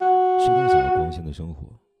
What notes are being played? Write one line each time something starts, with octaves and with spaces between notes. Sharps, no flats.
F#4